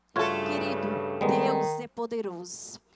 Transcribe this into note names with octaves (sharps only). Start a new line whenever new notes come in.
G2 C#3 A3 F4 F#4 A4 C#5
D#3 G3 G#3 B3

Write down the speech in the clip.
Querido, Deus é poderoso.